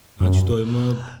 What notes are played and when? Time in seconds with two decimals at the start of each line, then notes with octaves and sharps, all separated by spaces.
0.20 F#2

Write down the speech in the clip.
Значи той има...